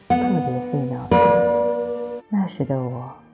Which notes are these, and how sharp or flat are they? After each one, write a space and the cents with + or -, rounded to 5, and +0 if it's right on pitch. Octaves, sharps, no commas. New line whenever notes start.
B3 +0 F#5 -15
A#3 +30 B4 -40 D5 +0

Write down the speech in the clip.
特别费脑子。那时的我，